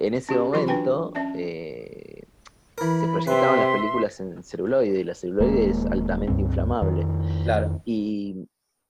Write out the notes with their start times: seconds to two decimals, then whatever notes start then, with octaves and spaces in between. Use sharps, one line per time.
0.29 C#4 F#4 G4
0.53 E3 F#3 F4 G#4 B5 C6
0.67 D4 F#4 B4 G5 G#5 B5
1.15 C#4 D5 E5 A5
2.78 E3 A#4 B5
3.27 C3 B4 E5 C6
5.40 D#1 G#3 A#3
6.28 C#2 G2 C4
6.82 F2 D#3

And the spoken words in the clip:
en ese momento eh, se proyectaban las películas en celuloide y la celuloide es altamente inflamable. Claro. Y,